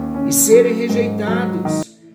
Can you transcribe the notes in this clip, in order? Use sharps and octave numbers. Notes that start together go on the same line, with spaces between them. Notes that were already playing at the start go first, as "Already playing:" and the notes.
Already playing: D#2 C#4
C#4
F#3
G#2
F#3
D#3